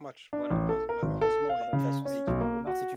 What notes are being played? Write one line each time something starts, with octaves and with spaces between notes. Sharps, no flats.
D4
A1
A4
A#4
G#1
A4
F5
C#3
C#4
B1
A#3
F#4